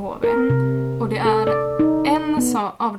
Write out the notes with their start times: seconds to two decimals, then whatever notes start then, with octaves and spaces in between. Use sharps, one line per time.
0.24 A#4
0.50 C3
1.25 A4
1.47 D5
1.79 D#4
2.37 B3